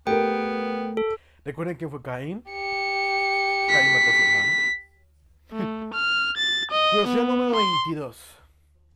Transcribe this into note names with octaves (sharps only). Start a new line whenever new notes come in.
A3 B3 G4 A#4 G5
A4
G4 C#7
B6
A3
F6
A6
D#5
B3
C6